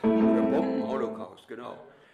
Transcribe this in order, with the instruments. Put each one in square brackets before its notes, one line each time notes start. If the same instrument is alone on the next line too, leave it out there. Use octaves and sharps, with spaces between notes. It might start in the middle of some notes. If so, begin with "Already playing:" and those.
[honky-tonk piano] A3 [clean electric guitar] E4
[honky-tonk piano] A3 [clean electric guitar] C4
[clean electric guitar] C4